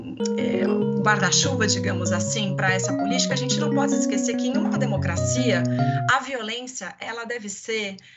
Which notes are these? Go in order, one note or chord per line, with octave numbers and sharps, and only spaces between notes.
G#3 A#4
B3
F#4
G#3
G#4
C#3 A#4
C#3
F3
G#2 B4
B3
G#2
G#3 C#5
C#3
C#3
B2 A#4
D#5
C#4
F5
F#3
D#5
C#3 B4
G#3
A#4
C#4
B3 C#5
B3
B3
G#3
C#3
F#2
B2 D#5
B3
B2
C#3 F5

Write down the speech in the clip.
é, guarda-chuva, digamos assim, para essa política, a gente não pode esquecer que em uma democracia, a violência, ela deve ser